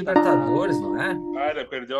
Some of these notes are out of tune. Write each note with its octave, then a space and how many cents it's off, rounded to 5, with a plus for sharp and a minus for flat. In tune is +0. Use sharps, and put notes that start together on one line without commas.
D4 +35 F4 +0 A#5 +0